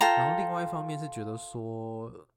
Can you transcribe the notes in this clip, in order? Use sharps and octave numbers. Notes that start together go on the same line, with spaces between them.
F4 A4 G5 A#5